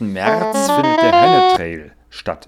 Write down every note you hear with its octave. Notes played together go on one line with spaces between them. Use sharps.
A3
A3
C#4
D4
D#4
E4
F4
F#4